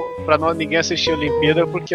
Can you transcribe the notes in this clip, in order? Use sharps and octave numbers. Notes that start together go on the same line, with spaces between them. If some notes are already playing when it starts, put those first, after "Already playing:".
Already playing: B4
F#2
G#3
F#2
E2 B4
A#4
D#3
G#4
D#3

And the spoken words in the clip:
pra não, ninguém assistir a Olimpíada, porque